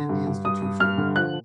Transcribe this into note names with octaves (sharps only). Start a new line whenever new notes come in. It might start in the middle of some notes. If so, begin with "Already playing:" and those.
Already playing: D3
G2
G2
G2 D#6
G2
G2 F6
D3
F3 F#6